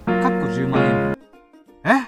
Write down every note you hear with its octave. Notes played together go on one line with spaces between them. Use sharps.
F#3 A#3 F4
C#3 G#3 C#4 F4